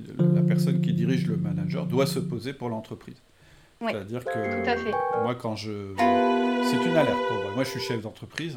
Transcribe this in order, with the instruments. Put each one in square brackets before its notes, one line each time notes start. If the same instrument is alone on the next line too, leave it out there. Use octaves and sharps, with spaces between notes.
[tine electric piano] D3 F3
[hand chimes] G4 A4 C5 F5 E6 G#6
A#3 G4 C7 C#7
C#6 G6
A#4 B4 G5 G#5 C#6
A#4 D5 G#5 F6
[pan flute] B3 [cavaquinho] E4 F4 A#5 [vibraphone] G4 A#4 A5 [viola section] B4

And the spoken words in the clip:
la personne qui dirige le manager doit se poser pour l'entreprise. Oui. C'est-à-dire que moi, quand je. C'est une alerte pour moi. Moi, je suis chef d'entreprise.